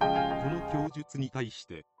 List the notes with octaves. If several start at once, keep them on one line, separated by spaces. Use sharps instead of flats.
C#3 F3 G#3 C#4 F4 D#5 G5
F5 G#5
D#5 G5